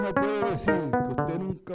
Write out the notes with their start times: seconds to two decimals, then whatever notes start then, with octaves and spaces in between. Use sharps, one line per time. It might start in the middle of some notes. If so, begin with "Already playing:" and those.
Already playing: B4
0.17 C#4
0.42 A#3
0.68 D#4 A#4
0.93 B3
1.18 D3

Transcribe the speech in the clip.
no puede decir que usted nunca